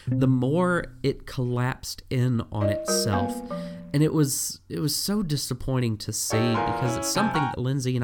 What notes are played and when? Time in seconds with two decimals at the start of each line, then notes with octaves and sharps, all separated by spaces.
0.07 B2 C4
2.61 E4 D5 D#5
2.88 G3 F4 A#4
3.12 A#3 B3 B4 F5 G#5
3.51 F3
6.30 D#4 G4 A4 C#5
6.54 E2 F4 A#4 G#5 C6 F6
6.85 C#4 E4
7.15 F#1 C3 G#5 A5 G6
7.34 G5 G#5 A#5 C#6 F6 F#6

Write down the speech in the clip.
the more it collapsed in on itself. And it was it was so disappointing to see because it's something that Lindsay and